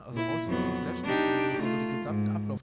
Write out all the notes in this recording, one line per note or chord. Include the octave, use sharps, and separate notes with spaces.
A#2 E4
F2 F#3 B3
D4 D#4 G4
A3 F4
G#2